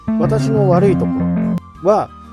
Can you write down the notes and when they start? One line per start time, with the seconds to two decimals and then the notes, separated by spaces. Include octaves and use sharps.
0.08 A3
0.24 C#3
0.40 C4
0.57 C#3
0.72 F3
0.88 C4
1.04 C4
1.20 F3
1.36 A3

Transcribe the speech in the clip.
私の悪いところは、